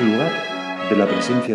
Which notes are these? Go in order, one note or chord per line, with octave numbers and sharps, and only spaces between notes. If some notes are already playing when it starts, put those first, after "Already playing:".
Already playing: E5 G#5
F#3 C#4
C#5 E5
E3 A#3 C#4 B4 D#5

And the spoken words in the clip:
lugar de la presencia